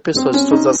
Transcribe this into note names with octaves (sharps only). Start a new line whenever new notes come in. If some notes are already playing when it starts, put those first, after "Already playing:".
C4
C#4
D#4